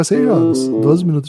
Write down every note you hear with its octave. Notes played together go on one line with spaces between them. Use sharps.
D3
E3
C3
A2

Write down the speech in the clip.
a seis jogos. 12 minutos